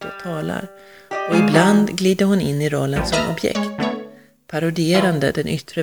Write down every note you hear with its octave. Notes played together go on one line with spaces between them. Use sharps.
G3
G4 D5 D#5
B2 G#3 F4 G#5
E3 F#3 G3 D#4 G4
A1 F3 G3
B4 D#5 E5 A5 A#5 F6
G#3 C#5
D3 A3 B3 C#5
E3 E4 F4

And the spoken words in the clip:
då talar och ibland glider hon in i rollen som objekt, paroderande den yttre